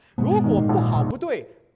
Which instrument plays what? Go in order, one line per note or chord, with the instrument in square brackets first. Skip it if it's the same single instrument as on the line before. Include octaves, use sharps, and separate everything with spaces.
[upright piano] G#2 [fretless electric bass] B2 B3
[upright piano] D#3
[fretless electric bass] A#2 A#3
[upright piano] A#1
[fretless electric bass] B2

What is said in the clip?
如果不好不对，